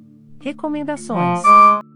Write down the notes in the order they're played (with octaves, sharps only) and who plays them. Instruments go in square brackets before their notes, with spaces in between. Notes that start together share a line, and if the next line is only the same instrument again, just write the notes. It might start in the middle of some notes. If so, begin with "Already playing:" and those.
[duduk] F3
[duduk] G#3 [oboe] D6